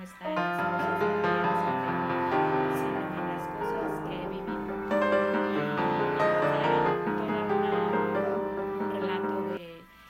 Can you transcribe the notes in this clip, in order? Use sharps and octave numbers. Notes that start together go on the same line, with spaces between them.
D#4
F3 F4
G2
G2
G#3
F3
G2
C3
F2
F2
D#3 G4
C3
F2
D#3
F2
F2
G#3 A#4
D#3
F2
G3
G#2
G3
G#2 D5
C5
G3 D5
G#2
D3
F2
G#3
F3 D#5
D3 D5
F2 A#4
F3 G#4
G#2
G#2 G#4
G#3 G4
F3 G#4
A#4
G#2 C5
G3 D5
G#2
G3
G#2
G3
G#2